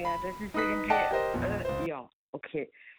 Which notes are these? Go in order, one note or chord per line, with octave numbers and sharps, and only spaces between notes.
B5
D#4 B4 D#6 F#6 B6
D5 D#5 F#5 G5 A5 F#6
G4 A#4 C5 D#5
A#1 E2
C#2 C5